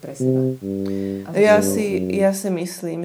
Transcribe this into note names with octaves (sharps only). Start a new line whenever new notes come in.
C3
G2
G2
F#2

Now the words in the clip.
pre seba. Ja si, ja si myslím,